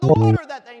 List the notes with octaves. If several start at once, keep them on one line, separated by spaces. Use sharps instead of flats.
C3
D#3
A2